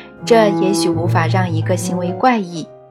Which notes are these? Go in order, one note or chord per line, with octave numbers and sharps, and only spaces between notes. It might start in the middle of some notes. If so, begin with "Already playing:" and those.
E3
A#2
A2
F#3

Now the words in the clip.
这也许无法让一个行为怪异、